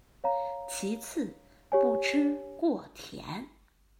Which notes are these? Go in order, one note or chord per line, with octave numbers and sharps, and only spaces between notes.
C#5 F5 A#5
G4 C#5 G#5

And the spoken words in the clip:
其次，不吃过甜，